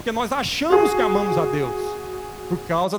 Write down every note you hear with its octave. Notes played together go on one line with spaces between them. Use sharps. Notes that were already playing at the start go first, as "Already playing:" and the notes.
F#4 G#4